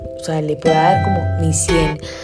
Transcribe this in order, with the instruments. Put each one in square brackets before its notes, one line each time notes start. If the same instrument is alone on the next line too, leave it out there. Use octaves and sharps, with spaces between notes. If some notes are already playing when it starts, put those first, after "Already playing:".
[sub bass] D#3 [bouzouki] E5 G5
[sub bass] F#2
[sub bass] E1 [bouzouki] F#3 A3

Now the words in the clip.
O sea, le pueda dar como mi 100